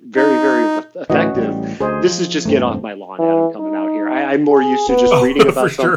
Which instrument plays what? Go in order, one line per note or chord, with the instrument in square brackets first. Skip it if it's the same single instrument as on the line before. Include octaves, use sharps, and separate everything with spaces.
[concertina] D#4
[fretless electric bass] D2 A2 E3 [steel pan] C#4 F#4 D#5
[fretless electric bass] A1 G3
[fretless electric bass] D2 [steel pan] G#4 C5 D#5
[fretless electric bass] F3
[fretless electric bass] E1 G2 C4 [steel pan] A3
[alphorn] E3
D#4
G#4
B3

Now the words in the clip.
very, very effective, this is just get off my lawn, Adam, coming out here. I, I'm more used to just Oh, reading about sure.